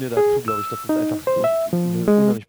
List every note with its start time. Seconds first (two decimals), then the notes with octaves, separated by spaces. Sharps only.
0.17 G#4
0.48 E6
0.89 D#4
1.27 C5
1.44 E5
1.73 F3
2.08 G#3